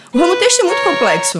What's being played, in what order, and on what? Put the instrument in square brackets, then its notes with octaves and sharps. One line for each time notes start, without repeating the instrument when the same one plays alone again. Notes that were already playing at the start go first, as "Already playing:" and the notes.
[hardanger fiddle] B4
A#4 C#5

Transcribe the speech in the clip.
O ramo texto é muito complexo.